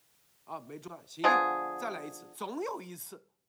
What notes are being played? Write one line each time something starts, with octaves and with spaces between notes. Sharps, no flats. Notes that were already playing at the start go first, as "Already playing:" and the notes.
D3 F3 B3 G#4